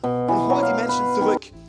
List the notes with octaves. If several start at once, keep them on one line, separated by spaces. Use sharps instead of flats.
B2
E3
F#3
F5
B4
D#3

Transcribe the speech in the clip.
und holt die Menschen zurück